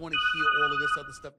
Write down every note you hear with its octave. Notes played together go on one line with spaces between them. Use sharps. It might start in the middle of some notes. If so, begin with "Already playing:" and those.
D#6 F#6